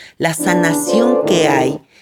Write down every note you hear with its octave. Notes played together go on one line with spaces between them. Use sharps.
C#3 E3 B3 D4
C#4 F4 A4 B4 C5 D5
E2 A2 D#3